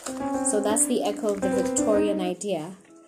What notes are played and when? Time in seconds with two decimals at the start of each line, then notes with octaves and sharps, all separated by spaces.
0.08 C4
0.20 C#4
0.34 C4
0.69 D4
1.42 C4
1.52 B3
1.63 B3
1.78 D4
1.94 D#4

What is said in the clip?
So that's the echo of the Victorian idea